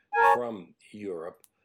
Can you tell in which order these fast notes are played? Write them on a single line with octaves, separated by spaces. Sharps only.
G#5 A#4 A5 C#5